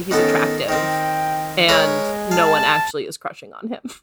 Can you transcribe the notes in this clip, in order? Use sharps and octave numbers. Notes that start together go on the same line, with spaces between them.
D#3 B3 C#4 A4
D#3 C4 G5
G#3 A#4 B4 C#5
F5 A5